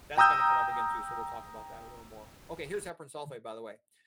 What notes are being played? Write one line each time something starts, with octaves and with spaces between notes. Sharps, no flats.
G5 A#5 D#6 E6 G6